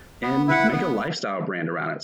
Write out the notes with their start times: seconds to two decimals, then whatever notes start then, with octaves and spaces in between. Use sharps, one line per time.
0.23 B3
0.48 E4 B4 F#5
0.72 B3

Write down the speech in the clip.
and make a lifestyle brand around it.